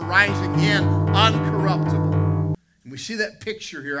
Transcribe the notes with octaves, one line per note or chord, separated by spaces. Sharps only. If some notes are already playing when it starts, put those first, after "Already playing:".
G1
G1
D#3
G2
G1
G1
D#3
G2
G1